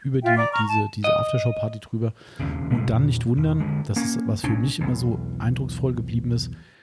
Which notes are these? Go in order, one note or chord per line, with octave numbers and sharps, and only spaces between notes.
F4 E5 G5
D5 A#5 D6
A#5 C#6 F6
A5
D#5
E1 D#2 C#3
A2 C3 G#3
E2 A#2
E1
D3 G#3
A#3 C#4
B1 A#2 C#4 D4
B1 E2